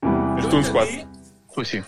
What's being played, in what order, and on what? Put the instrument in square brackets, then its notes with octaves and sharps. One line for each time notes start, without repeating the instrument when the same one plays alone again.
[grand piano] E2 C3 E3 G3 B3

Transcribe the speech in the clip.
el yo Toon Squad. entendí- Pues sí.